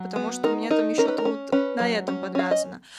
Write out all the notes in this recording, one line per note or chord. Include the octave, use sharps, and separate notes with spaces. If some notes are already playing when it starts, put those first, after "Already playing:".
Already playing: F#3
B3
D#4 A#4
D#4 A#4
C#4 A#4
B4
A#4
C#4
C#4 B4
F#3
C#4
C#4 F5
D#5